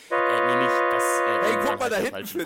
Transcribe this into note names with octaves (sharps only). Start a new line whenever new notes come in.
F4 B4 C#5 D#5